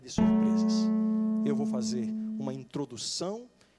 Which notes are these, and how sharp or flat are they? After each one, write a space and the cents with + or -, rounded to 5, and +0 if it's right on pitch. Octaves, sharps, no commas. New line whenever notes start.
F#3 +30 A3 -15